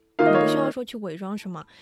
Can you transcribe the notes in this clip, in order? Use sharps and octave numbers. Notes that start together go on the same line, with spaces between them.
D#3 A#3 F4 F5
D#5
C#5 F5